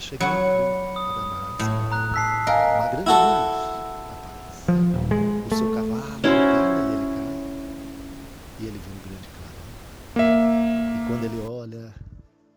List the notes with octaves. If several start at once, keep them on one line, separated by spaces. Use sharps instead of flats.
F#3 F#4 B5 C#7
D#6
A2
A#5 F#6
A5 E6 F#6 B6 C7
A#4 D#5 F5 G#5
E4 F#4 A4
F3
D#1
G#3
A3
C#4 E4 F#4 C5
A#3 E5